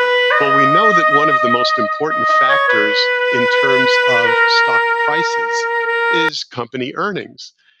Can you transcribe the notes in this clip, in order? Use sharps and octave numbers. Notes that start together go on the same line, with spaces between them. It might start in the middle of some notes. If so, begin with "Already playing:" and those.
Already playing: B4
D#5
D#5
D#5
C#5
B4
A#4
A#4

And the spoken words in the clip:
Well, we know that one of the most important factors in terms of stock prices is company earnings.